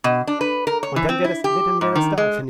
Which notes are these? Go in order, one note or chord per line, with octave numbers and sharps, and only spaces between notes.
B2
D4
B4
A#4
C#5
E3
C4
E4
G4
G#2
D#3
G#3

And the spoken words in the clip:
So. Und dann wäre das, wär, dann wäre das da. Finde